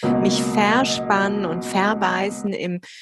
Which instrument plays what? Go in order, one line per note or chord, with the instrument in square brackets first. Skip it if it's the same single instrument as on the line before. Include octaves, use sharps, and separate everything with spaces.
[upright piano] C#2 B2 F#3 A#3